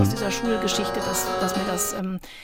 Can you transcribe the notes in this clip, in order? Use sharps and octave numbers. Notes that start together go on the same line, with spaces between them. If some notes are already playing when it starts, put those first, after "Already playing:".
Already playing: C3
A#3
F#3
A#2
B2 B4
A#4
F#3 A4
G#4
G#3 G4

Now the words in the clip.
aus dieser Schulgeschichte, dass, dass mir das ähm,